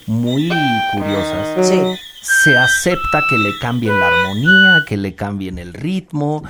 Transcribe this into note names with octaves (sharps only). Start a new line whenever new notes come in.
G5
D#3
F#3
G6
E6
B4
F#6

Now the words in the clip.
muy curiosas, Sí. Se acepta que le cambien la armonía, que le cambien el ritmo.